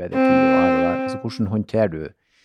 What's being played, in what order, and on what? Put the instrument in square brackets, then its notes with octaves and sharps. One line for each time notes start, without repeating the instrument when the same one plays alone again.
[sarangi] C4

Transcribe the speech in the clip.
bedre tid og her og der. Altså, hvordan håndterer du,